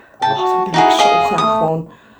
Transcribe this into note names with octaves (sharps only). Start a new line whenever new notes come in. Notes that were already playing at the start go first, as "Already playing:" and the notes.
A2 C#3 G5 A5
F#4
D#4 E4 F#4 G#4
G#4 D#5 F5
A3 D#6